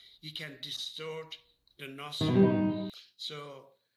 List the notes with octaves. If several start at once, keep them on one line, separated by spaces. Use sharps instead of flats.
D#3
B2
G3
D#4